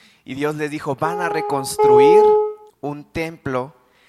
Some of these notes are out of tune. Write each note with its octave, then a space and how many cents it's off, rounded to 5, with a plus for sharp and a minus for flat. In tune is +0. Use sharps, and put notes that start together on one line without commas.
G#4 -5
G#4 +35